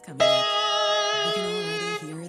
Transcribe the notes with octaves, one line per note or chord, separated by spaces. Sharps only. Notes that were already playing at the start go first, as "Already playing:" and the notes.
G#4 D#5 E5